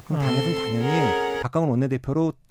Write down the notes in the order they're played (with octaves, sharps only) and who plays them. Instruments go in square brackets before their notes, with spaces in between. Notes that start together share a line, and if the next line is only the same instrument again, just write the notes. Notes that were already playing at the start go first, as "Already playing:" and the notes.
[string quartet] C4 A4 C6 E6
C#4 G#4 A#4 F#5 A#5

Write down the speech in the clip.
그럼 어. 당에서는 당연히 박강원 원내대표로